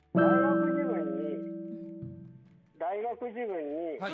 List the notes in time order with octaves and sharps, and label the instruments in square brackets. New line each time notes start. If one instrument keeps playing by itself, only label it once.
[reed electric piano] F3 G3 E4 D5 E6 G6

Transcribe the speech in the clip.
大学時分に、うん。大学時分に、はい。